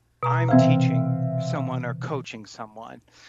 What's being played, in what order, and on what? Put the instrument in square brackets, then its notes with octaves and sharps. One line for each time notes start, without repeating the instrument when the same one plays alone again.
[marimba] B2 A#5
[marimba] C3 E3 [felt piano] C4 E5 F5